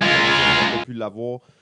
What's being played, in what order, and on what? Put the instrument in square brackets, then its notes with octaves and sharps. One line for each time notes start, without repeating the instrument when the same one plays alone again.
[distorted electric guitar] G#3 F4